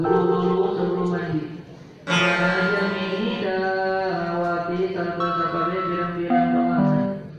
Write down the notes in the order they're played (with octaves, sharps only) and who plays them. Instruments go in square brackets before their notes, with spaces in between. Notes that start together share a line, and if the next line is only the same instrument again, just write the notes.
[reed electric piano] F#4 G4 A4 A#4 G5 E6
[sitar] F#2 A2 F3
[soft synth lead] C#6 [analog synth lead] E6
[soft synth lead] B3 [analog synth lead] F5
[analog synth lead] G3